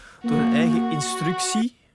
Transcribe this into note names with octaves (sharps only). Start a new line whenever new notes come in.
A#3 F#4
F#4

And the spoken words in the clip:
door een eigen instructie